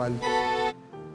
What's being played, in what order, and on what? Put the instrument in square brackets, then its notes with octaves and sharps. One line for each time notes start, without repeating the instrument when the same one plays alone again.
[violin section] B3 F#4 A4 B5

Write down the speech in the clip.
alto.